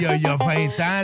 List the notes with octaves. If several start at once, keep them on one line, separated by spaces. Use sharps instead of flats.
F#4
C#4
C4
G#3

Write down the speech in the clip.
y a, il y a 20 ans,